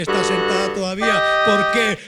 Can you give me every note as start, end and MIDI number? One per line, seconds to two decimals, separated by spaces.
0.07 0.79 43
0.07 0.79 66
0.07 0.79 69
1.01 1.90 67
1.01 1.93 75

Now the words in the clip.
estás sentada todavía. ¿Por qué?